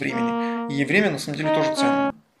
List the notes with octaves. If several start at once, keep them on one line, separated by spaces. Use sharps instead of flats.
A#3
D#4
C#4